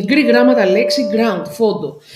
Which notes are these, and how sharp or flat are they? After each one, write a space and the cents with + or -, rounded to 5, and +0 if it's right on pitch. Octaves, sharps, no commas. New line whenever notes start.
D4 +0 C5 -15